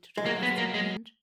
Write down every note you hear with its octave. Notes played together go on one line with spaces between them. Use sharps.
G#3
F#3 A#3
B3
A#3
G#3